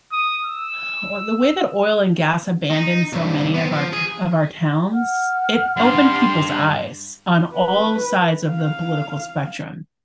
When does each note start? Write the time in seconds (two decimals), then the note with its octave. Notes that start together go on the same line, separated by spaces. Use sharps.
0.12 D#6
0.45 E6
2.71 D#4
3.13 C2 G2
3.54 B3 C4
3.73 F3
3.93 G#4
4.94 F#5 F6
5.77 G2 G4 C6
7.54 B4
8.49 F5